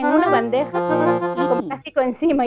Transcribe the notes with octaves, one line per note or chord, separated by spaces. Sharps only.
D4
D#4
F4
A#2 G4
A#2
F3
F3 F4
A#2 D#4
D#4
F3 F4
F3 F4
F3 F4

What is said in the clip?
en una bandeja con Mm, plástico encima.